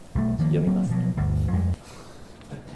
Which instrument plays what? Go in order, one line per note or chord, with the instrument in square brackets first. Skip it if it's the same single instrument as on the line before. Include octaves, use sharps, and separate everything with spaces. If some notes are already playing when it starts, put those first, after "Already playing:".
[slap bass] B1 G3 A3
D#3 F3 A#3
F#3 A#3 C4
B2 F3 F#3
G1 D2
F2 G3 G#3